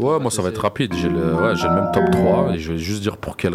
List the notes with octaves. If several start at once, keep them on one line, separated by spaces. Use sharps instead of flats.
E3 F3 B3 C4 D4 F4
A5 F6
D5 D#5 F#5 A#5 E6
E2 F5
F3 F#3 G#3 A#3 F#4 G4
A3 C4 A#4 D5 E5 G5